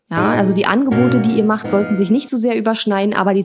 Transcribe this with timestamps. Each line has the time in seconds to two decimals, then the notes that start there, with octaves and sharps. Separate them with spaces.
0.17 A#2 G#3 D#4 G#4
0.91 B2 A#3 C#4 F#4 A#4
1.64 F3 B3 D#4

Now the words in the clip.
Ja, also die Angebote, die ihr macht, sollten sich nicht so sehr überschneiden, aber die